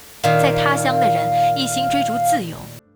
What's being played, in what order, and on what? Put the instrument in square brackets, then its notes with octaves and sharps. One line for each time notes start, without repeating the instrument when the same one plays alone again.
[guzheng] A#2 D#3 [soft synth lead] F5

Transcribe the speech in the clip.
在他乡的人一心追逐自由，